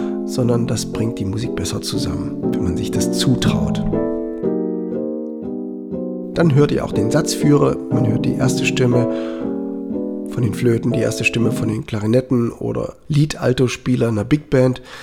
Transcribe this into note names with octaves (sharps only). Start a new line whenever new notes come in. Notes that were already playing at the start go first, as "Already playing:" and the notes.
Already playing: G#3 C4 F4
C3 F3 A3
A#3 C#4 F#4 A#4 D#5
G3 B3 E4 G#4
C#3 F#3 A3 D4
B2 F#3 A3 C4 D#4
B2 F#3 A#3 D4 F4
A2 E3 G#3
B3 E4 A4 D5
F#3 A#3 D#4 G4
A#3 D#4 G4 C5
G3 B3 D#4 G4
F#3 B3 D#4 G4 C5
C3 F3 A3
G3 A#3 D4 F4 A4
C4 E4 A4
C3 D#3 G#3 B3 D4
C3 D#3 F#3
B3 E4 A4 C#5 E5
G3 A#3 C#4
G#3 B3 D4 F#4 B4
C3 F3 A#3
C4 E4 A4 C#5 E5
C3 D#3 G#3 B3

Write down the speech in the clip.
sondern das bringt die Musik besser zusammen, wenn man sich das zutraut. Dann hört ihr auch den Satzführer, man hört die erste Stimme von den Flöten, die erste Stimme von den Klarinetten oder Lied-Alto-Spieler einer Big Band,